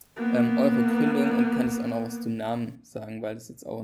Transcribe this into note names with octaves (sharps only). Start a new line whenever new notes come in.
A#3 B3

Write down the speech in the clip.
ähm, eurer Gründung und könntest auch noch was zum Namen sagen, weil das jetzt auch